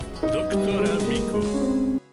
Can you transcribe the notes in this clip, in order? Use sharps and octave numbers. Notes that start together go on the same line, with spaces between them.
D#4
G3
G#3
A#3
G#3
C#4
C4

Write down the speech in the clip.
doktora Miku.